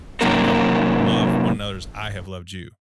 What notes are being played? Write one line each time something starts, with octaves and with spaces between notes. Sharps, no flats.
C3 F#3 A#3 C#4 D#4 A#4